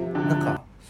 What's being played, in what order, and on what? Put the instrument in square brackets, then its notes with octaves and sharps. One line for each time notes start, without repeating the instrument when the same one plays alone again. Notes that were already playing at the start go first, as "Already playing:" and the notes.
Already playing: [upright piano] C3 [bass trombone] F3
[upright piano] D3